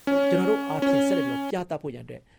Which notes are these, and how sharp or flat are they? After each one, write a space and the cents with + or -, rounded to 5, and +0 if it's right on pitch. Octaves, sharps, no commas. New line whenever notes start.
C#4 +10
C#4 +0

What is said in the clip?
ကျွန်တော်တို့အားဖြင့်ဆက်လက်ပြီးတော့ပြသဖို့ရန်အတွက်